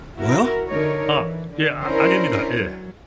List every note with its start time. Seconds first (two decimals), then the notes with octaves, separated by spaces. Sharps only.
0.17 E4 F#4 A#4
0.69 D3 D#4 A#4 C#5
1.17 E3
1.54 D3
1.83 C#4 D4 E4 A#4 C5
2.59 F#3